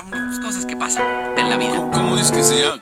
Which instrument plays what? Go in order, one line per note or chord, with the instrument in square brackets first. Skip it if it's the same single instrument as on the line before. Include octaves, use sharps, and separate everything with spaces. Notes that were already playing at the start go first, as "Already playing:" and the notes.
[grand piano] B3 G#6
[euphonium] B2
[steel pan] B4 F#5
[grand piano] D#3 B3 [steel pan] B4
[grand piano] A#1 D3 G#5
[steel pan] F4 [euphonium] A4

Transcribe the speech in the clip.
unas cosas que pasan de la vida. ¿Cómo, cómo dices que se llama,